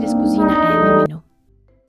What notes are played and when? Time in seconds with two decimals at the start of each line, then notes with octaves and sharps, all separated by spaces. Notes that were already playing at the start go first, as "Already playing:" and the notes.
Already playing: A#3 C4 D4 D#4
0.15 D#4
0.38 D4 D#4
0.70 A3
0.82 G3